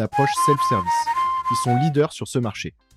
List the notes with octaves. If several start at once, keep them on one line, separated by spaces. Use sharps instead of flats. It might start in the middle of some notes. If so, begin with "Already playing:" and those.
G#5
C6
C6
A#5
A#5
C6
C6
F#5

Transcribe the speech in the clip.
approche self-service. Ils sont leaders sur ce marché.